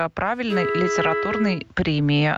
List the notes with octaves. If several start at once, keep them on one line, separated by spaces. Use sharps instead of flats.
E4 G#4